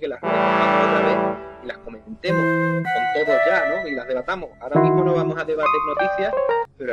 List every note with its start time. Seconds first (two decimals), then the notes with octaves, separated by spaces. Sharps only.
0.24 A2 E3 G3
2.27 E3 C5
2.85 F#5 B6
3.26 D5 E5
4.75 D#3 E3 E4 F#4 C6
5.63 C6 C#6 D#6
5.97 D5 G5
6.33 C5 C#5
6.49 A#4 A#5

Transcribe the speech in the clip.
que las recojamos otra vez y las comentemos con todos ya, ¿no? Y las debatamos. Ahora mismo no vamos a debatir noticias, pero